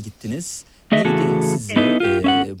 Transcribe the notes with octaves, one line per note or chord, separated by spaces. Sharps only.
A3 G#4 D#5 E5
A2 C#3 E3 F#4 G#4 A4
B3 D#4 E4 B4 D#5
F4 G4
C#4 E5 F#5